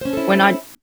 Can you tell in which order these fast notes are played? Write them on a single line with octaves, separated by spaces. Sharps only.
C5 C#4 D4 A4 E4